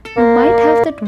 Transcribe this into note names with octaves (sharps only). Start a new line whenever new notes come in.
A#3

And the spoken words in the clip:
you might have that